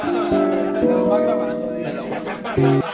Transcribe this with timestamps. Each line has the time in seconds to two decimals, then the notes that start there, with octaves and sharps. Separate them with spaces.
0.03 D4 F4
0.32 G3 B3 D4 G4 E5
0.82 A#3 B3 D#4 B4
1.06 D#5
2.57 C#3 C#4 F4 G4